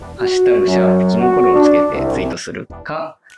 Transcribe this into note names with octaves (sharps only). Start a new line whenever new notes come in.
F#4
F#2
F#4
D4
C2